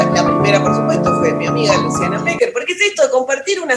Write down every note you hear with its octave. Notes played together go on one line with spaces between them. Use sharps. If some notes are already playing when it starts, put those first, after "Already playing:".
Already playing: D3 F3 A3 D4 C#6
D4
D6
D3
A3 D#6
F3
D#6
D4
D3 D#6
C6
A3 C#6
D#6
F3 E6